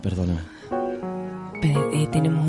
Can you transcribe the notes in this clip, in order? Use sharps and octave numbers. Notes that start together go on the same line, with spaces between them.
B3 F4 F#4 C#5 G5
F#3
G#3 C#7
A#2 A#3 G#4 A#4 C5 C#6
A#2
C#3 F5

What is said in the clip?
perdóname. Pe- eh, tenemos